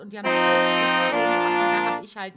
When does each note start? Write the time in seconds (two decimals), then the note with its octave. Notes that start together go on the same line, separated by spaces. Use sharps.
0.24 F3 C4 D#4
1.09 A#2 F3 A#3 D4 F4